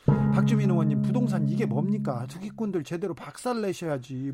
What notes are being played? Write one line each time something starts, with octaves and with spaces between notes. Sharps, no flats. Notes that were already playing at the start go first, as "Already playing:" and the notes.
C#3 G#3